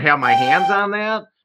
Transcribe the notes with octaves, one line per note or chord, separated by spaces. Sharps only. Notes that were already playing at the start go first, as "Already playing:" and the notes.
G5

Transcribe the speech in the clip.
have my hands on that